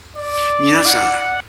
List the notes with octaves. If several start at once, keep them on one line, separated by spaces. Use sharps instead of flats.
D5
F#5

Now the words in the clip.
皆さん